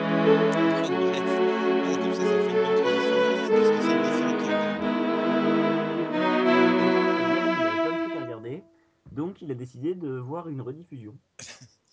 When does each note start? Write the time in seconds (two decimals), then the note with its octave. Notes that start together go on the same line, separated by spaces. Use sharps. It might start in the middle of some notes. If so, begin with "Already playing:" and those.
Already playing: E3 G#3 C#4
0.23 A4
0.55 E4
0.88 F#3 A3 C#4 F#4
2.19 F#3 A3 C#4 G#4
2.52 A4
2.84 B4
3.50 D#3 G#3 B3 A4
3.83 E4
4.48 D#4
4.81 D#3 G#3 B3 E4
6.12 F#3 B3 D#4
6.45 E4
6.78 E4